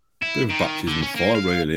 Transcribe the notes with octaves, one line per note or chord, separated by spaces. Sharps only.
E4
D#3
D3
C#4
A#3
F5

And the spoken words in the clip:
Bit of a baptism of fire, really.